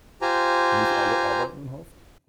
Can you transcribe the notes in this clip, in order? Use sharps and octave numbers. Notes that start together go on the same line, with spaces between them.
F4 G4 C5 G#5 A#5